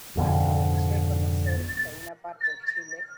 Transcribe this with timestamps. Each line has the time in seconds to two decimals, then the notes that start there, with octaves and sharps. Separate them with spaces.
0.16 G#1 F2 B2 D3